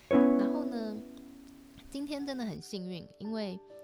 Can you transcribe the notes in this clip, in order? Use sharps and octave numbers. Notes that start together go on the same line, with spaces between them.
B3 C#4 E4 B4 C#5